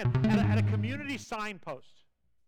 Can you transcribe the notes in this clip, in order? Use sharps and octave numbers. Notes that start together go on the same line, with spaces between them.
B2
C3
A3
G#3
G#2